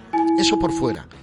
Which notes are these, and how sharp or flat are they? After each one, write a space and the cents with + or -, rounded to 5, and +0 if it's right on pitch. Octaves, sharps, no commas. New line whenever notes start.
E4 +0 G#5 +20